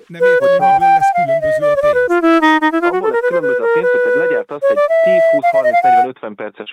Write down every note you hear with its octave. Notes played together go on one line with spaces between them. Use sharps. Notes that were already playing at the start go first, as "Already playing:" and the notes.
B4
C#5
G5
G5
G5
F5
E5
D#5
D5
C#5
D5
B4
F4
E4
D#4
D#4
E4
F4
F#4
A4
A#4
B4
C5
B4
A#4
B4
C#5
D5
E5
F5
E5
D#5
F5
F#5